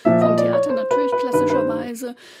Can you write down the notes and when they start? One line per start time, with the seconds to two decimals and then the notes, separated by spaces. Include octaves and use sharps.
0.05 A#2 F3 E5
0.22 D#5
0.38 D5
0.53 C#5
0.69 C5
0.91 B4
1.12 B4
1.33 G2 D#3 B4
1.50 B4
1.54 C5